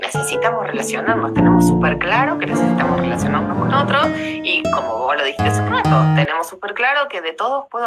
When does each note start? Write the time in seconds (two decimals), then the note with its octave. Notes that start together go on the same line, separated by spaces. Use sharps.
0.15 D3 G#5 F6
0.33 B4
0.74 A3
1.08 A2
1.36 A#1 F3 D4 A#5
1.69 D3
2.11 D3
2.46 D3 E3 F3 A#3 C#4
2.78 F#1 B1 E2 F3 C4 C#4
3.15 F#1 B1 G2 D3 G#3 A#3
3.52 A#2 D#3 E3 F#3 G3 A#3
4.03 D#4
4.65 E5
5.39 G#2
5.85 D#3